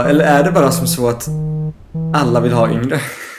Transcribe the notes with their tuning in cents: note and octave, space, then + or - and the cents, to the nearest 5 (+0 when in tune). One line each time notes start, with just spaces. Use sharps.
E3 +35
D#3 -15
E3 -35